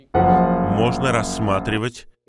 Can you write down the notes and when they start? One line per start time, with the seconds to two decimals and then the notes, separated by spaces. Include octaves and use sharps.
0.14 F#1 F#2 F3 F#5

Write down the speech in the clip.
можно рассматривать